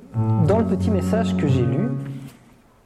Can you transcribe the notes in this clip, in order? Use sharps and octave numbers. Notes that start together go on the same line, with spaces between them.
A2
F#2
F#2
C#3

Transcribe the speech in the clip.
dans le petit message que j'ai lu,